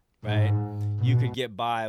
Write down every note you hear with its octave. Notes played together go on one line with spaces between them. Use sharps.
G#2
B2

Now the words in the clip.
right? You could get by.